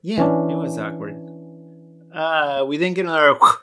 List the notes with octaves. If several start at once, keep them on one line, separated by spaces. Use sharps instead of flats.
E3 C#4 D4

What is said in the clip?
Yeah, it was awkward. Uh, we then get another